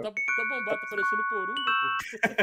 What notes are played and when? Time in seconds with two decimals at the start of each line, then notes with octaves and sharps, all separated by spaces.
0.17 C#7
0.28 C#6 F#6 D7
0.98 F#6
1.03 C#6
1.57 F#7
1.67 C#6 E6 G6 E7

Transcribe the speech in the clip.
tá... tá. bombado, tá parecendo Porunga, pô.